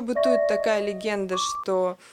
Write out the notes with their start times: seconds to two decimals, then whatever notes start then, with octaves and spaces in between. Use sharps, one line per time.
0.15 D5 E5 C#6 A#6
0.59 D#5
1.32 C#6 D6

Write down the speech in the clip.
бытует такая легенда, что